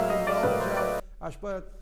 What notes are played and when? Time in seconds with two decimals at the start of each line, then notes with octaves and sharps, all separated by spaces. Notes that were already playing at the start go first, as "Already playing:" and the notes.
Already playing: A2 F#3 A#3 E5 F5
0.10 D#5
0.27 D5
0.43 A2 F#3 A#3 B4
0.60 C5
0.76 D5